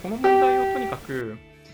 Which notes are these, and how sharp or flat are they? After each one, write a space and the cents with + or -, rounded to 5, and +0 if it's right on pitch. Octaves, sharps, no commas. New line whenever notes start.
G4 -20